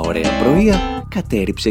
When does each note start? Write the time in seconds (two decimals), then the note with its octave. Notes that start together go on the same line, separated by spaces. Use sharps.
0.04 G#3
0.24 G#3 C4 C#4 E4 D5
0.73 B3 C4 A4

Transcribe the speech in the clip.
ωραία πρωία κατέριψε